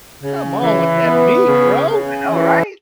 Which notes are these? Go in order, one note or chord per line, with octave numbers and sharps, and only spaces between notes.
C#3
E3
B3
C#3
C#3
E3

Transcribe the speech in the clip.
Come on with that beat, bro. I know, right?